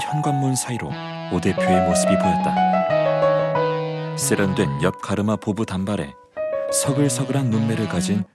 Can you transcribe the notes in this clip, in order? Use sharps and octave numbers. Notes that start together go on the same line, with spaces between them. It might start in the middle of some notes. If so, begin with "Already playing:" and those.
Already playing: G#5 A5
F#5
F#5
E3
E3
F#3 C#5
F#5
E5
D#5
E5
G#5
G#5
F#5
E5
D#3 D#5
C#5
C#5
C#5
D#3 B4
C#3
D#3
C#3
D#5
C#5
C#5
B2 C#5
C#3
E3
F#3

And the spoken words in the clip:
현관문 사이로 오 대표의 모습이 보였다. 세련된 옆 가르마 보부 단발에 서글서글한 눈매를 가진